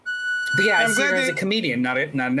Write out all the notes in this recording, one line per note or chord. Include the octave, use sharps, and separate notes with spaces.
F#6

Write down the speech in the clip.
But yeah, I I'm see her glad as they- a comedian, not a, not an